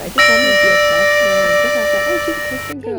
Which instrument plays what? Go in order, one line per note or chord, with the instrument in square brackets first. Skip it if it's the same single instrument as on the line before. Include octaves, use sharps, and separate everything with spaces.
[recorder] D5 [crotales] E6 A#6 D7